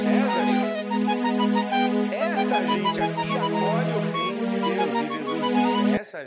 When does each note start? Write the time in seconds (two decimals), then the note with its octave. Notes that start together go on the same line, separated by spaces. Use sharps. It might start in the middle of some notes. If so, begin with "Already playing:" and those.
Already playing: G#3 B3
0.28 A#5
0.39 G#5
0.52 G5
0.63 E5
0.75 G#3 B3 D#5
0.90 A#5
1.07 G#5
1.24 A#5
1.39 B5
1.55 A#5
1.71 G5
2.20 G#3 B3 E5
2.36 G5
2.52 G#5
2.68 E3 G#3 B5
2.85 B5
3.00 G#5
3.17 E3 G#3 A#5
3.29 C#6
3.42 B5
3.53 A#5
4.14 G3 A#3 C#6
4.62 B5
4.78 G#5
4.94 A#5
5.10 G#3 B3 C#6
5.27 C#6
5.42 B5
5.55 G#5
5.65 A#5
5.75 B5